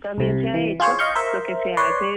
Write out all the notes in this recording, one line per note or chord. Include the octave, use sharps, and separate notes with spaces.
C2 C3
E3
F4 G#4 C5 C#5
D#5 F5 C#6 G6
A#4 C5 E5
B4 C#5 D5 C6